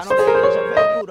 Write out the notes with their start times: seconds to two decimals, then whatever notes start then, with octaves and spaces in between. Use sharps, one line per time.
0.10 C5
0.19 G#4
0.27 A#4
0.34 C5
0.43 C#5
0.77 D#5